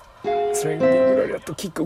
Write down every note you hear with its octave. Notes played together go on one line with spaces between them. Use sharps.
F#4 G#4 F5
C4 E5